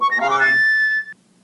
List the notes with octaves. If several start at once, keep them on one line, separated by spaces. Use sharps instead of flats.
C#6
A#6
F5
D6
A6